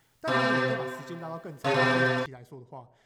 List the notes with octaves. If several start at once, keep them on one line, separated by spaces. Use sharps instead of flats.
B2
C3
B2